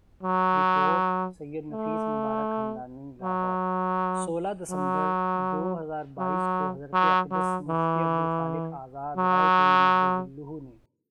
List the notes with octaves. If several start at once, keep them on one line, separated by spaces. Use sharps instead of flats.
F#3
A3
F#3
F#3
F#3
F#3
F#3
E3
F#3